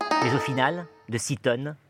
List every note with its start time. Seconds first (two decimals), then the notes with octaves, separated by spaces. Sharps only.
0.01 G#4
0.11 D#4
0.22 A4